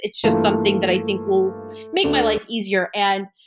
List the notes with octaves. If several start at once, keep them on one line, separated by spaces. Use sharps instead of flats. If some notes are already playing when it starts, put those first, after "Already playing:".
G2 E3 A3 A#3 F4 A#4
D2 D3 A3 D4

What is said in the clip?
It's just something that I think will make my life easier and.